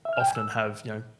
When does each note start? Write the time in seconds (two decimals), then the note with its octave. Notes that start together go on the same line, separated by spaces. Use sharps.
0.05 E5
0.13 F6
0.20 G5
0.28 G#5
0.35 E6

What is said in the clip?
Often have you know